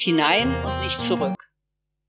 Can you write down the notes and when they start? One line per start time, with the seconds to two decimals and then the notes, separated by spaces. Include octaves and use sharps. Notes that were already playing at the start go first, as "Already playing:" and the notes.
0.01 A#3
0.39 E2 C3
0.66 C4
0.99 A#2 A#3
1.19 F#3 G5